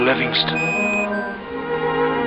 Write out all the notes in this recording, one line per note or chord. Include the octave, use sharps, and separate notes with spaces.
E3 D#7
G#3
G6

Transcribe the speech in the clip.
Livingstone.